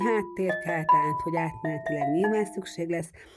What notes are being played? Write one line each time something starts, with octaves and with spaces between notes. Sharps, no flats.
F4
D#5
D#5
B5
A5
E5
E5
F5
D#4